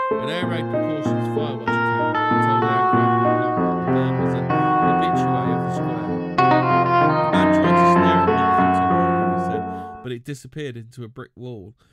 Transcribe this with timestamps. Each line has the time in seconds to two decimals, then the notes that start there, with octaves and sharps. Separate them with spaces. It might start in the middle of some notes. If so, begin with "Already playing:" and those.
Already playing: C5
0.11 A3
0.42 A#2
0.73 D#4
1.05 A#2
1.36 A3
1.67 A#2 A#4
1.99 D#4
2.15 A4
2.31 A#2
2.62 A3 F#4
2.93 A#2
3.25 D#4
3.57 F2
3.87 C3
4.19 F2
4.50 D#3 F#4
4.82 F2
5.13 C3
5.45 F2
5.76 D#3
6.07 F2
6.38 C3 F#4
6.51 D#4
6.63 F4
6.70 F2
6.86 F4
7.01 D#3
7.09 D#4
7.33 F#2 D#4
7.64 F3 F4
7.96 F#2 A4
8.27 A3 F#4
8.58 F#2
8.90 F3
9.21 F#2
9.53 A3